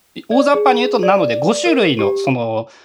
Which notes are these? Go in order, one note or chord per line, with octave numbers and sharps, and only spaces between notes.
D5
G#4
D5
A#4
G4